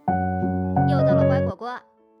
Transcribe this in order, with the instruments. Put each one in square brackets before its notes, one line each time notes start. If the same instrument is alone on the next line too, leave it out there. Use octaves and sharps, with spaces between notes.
[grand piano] F#2 F#5
F#2
C#3 F#5
D#5
F#2
C#5